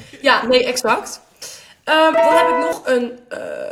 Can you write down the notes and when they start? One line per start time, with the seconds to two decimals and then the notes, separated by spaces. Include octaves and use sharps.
2.14 E5 A#5
2.31 B4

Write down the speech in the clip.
Ja, nee, exact. Ehm, dan heb ik nog een eh,